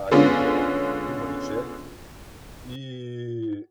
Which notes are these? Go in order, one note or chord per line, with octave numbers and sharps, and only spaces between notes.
D3 G#3 B3 C#4 D4 F4